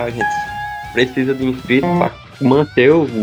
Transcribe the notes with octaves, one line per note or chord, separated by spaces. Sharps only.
G#5
F3